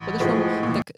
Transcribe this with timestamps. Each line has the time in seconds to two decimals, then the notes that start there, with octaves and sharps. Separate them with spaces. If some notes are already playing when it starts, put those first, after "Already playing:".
Already playing: A1
0.20 A2 F3 G#3
0.63 A#2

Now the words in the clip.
podeszłam tak